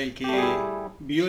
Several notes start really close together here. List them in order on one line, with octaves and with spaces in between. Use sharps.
G4 A3 G3 G#4 E4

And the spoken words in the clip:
el que vio